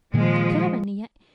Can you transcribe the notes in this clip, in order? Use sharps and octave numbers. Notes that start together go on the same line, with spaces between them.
A#2 D#3 F3 G#3 A#3